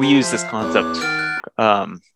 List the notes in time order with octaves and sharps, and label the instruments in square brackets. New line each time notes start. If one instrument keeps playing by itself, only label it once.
[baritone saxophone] C3 [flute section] G#5 A5
[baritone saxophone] F3 [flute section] F4 E5 F5
[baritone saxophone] E2 [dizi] C#5 [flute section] D6 F#6
[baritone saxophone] D#3 [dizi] F#5 [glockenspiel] F6 A6 D7
[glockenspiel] F#6 [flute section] G#6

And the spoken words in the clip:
we use this concept um,